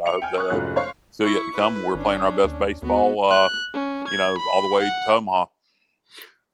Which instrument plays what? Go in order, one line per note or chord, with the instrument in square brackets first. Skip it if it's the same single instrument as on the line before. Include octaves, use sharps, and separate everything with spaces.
[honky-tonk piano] E5 C#7 F7
G5 G#5 F6
G#5 C#6 D#6 F#6
F1 G#2 C#4 F4 F#4 F#6
C5 C#5 F5 C#6 C7
[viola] E4 C#6
E4 B4
[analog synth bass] G#1 [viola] C#4 D4
[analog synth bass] D#2
[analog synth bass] D#2 [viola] B3 F#4
[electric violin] F#6
C#4
G#6
B5
F#5